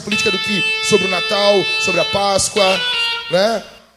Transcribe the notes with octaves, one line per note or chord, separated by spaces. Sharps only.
A4
A4
A#4
B4
A#4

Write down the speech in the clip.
política do que sobre o Natal, sobre a Páscoa, né?